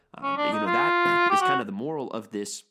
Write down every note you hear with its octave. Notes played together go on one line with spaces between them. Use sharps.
C#4
D4
D#4
F4
G4
F#4